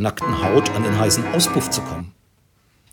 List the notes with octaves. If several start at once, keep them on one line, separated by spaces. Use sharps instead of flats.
E3 C6
G#2
G#2
E3
E3
G#2
C2 D6
C2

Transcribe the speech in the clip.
nackten Haut an den heißen Auspuff zu kommen.